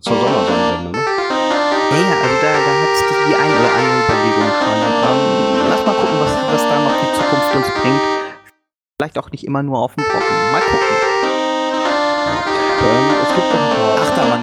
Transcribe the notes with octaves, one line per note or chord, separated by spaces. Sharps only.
G3 A#3
A3 C4
A#3 D4
A4
G4
F4
C4 D#4
D4 F4
D#4 G4
G4 A#4
A4 C5
C5
G4 A#4
D4
D#4
F4
G4
F4 A4
D#4 G4
G4
D4 F4
C4 D#4
D#4
A#3 D4
A3 C4
D4
A3 C4
A3 C4
A#3
A3 C4
D4
C4
A#3 D4
C4 D#4
D#4
D4 F4
G4
F4
D#4 G4
A4
G4
F4 A4
G4 A#4
A4 C5
G4 A#4
C4 D#4
D#4
D4 F4
D4
D#4
F4
D#4 G4
D#4
F4
D#4 G4
D4 F4
C4 D#4
A#3 D4
A3 C4
D4
C4
A#3 D4